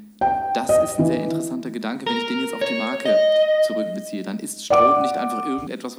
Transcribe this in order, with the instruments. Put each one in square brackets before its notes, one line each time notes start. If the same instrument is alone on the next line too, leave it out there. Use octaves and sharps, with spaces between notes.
[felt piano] G5
D#5
E3
[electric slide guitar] A#4
C#5
D#5
[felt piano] D5 F#5 D6